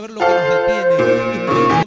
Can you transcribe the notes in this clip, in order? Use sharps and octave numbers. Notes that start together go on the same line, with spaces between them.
F4 A4 C5 F5
A#2
A#2 C#3 C#6
E2 C3 E3 G#5